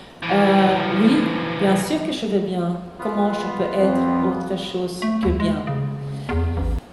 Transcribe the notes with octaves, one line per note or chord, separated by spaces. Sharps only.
E3 F3
B3 F4
F2
A3
D#2
G#3
C#3
E2
A1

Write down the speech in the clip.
euh, Oui, bien sûr que je vais bien. Comment je peux être autre chose que bien?